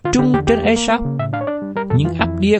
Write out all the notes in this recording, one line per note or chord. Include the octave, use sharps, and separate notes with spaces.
D3 F4
D3 G4
E2 G4
E2 G4
A#3
A#3
A#3
C#3
A2 E5
D4 F5
C#5
D4 D5
G3
G3 A#4
F2 A4
E3 F4
F2 E4